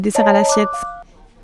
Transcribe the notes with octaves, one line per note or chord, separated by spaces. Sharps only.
C#5 D#5 A5 A#5
D6 F#6
F5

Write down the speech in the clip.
desserts à l'assiette?